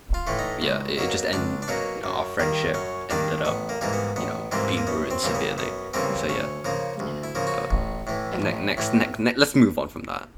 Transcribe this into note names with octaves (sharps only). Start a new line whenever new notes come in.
F4
A2 E3 A3
D#4
C#2
B2 F#3 A#3
C#2 D4
D4
B2 F#3 A#3 C#4
F#2
D#3 G3 A#3
F#2 C#4
D#3 G3 A#3 D4
A1 B3
A#3
G#2 E3 G3 A#3
B3
A1 B3
G#2 E3 G3 A#3 C4
A#3
F#2 B3
C4
C#3 E3 G3 A#3
B3
F#2 B3
C#3 E3 G3 A#3 C4
D2 C#4
C#3 F3 A#3
D2
E4
C#3 F3 A#3
F#4
A1
A2 E3
A1
A2 E3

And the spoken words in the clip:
yeah, it just end. You know, our friendship ended up, you know, being ruined severely. So yeah, Yeah. but Okay. ne- next, next, ne- let's move on from that.